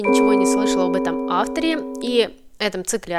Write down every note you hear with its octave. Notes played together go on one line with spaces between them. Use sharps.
C4 G#4 A#4 C#5 B5 D7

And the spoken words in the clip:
ничего не слышала об этом авторе, и этом цикле